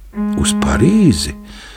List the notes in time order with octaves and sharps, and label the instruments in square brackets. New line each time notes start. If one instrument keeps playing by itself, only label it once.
[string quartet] G#3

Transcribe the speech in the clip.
Uz Parīzi?